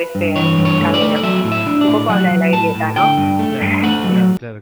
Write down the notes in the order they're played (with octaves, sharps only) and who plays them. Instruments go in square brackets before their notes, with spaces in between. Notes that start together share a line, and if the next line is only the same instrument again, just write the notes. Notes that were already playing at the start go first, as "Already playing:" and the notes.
Already playing: [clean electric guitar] B4
G2
E3 C#5
G2
C#5
A3
D5
A3
D5
F#3 E5
A2
E5
D4
D5
A2
F#3 F#5
F#3
A2 A5
A2
D3 G5
G2
A3
G2
A3 F#5
F#3